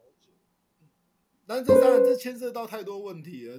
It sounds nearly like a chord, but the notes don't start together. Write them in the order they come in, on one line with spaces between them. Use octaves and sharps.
C5 C#4 B4